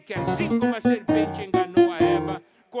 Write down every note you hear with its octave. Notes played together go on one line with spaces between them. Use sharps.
D#2 C#3 F3
F#3
G#3
A#3
B3
B3
F#2 D#3 D#4
F#4
F4
F2 D#3 F4